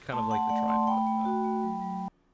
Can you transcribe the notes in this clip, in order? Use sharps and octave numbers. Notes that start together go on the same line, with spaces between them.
A3 A5 C6
A3 F#5 A5
A3 D5 F#5
A3 A5 C6
A3 G5 B5
A3
F#4
A3
F#3
F#3